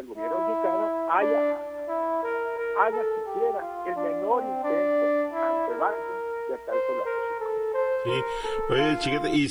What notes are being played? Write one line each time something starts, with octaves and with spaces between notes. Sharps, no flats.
E4
D4
E4
A#4
A#4
A4
G4
F4
D4
C4
D4
E4
A#4
C5
A#4
A4
C5
A#4
A4
F4